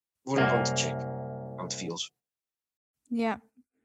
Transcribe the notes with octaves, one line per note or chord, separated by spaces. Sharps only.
C2 F#2 A#3